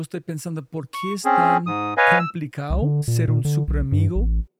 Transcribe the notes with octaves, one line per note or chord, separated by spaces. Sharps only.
C#6
C4 C#4 G#4
G#2 D#6
B4 C#5 D#5 F5 G#5
E6
C2
D3
A#2
A#2
D3
B1
G2
A1